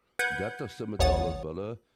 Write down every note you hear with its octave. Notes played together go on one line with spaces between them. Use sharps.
B4 F#5 G6 G#6
A1 D#2 C#5 F#5 D#6 A6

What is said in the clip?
30 Simmentaler bulle